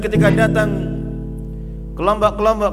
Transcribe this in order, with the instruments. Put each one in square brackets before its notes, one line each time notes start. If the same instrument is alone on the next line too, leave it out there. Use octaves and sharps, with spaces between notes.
[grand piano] C3 E3 A3